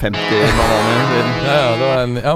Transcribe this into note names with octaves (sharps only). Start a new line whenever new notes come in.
G#2 B2 E3 G#3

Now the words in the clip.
50 bananer til ja, ja, det var en, ja,